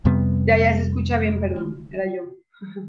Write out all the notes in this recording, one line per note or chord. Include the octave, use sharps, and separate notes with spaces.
F2 C3 G3 B3